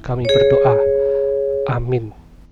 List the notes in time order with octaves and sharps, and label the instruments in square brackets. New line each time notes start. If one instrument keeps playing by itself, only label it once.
[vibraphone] G#4 C#5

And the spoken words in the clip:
kami berdoa. Amin.